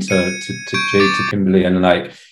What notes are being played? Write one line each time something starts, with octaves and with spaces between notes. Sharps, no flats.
G#6 C#7 D#7
C#6 G6 G#6 D7
D6 A6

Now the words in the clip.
to, to, to Jay, to Kimberly, and like